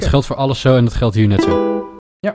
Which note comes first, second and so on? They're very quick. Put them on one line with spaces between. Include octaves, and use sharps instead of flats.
E4 G4 G#3 B4